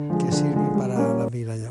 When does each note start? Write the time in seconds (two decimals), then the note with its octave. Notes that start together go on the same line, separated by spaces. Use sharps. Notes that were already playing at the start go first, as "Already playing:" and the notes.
Already playing: D3
0.10 F3 G#3
0.32 D3
0.53 F3 G#3
0.75 G3
0.96 A#3 C#4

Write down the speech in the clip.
sirve para la migraña.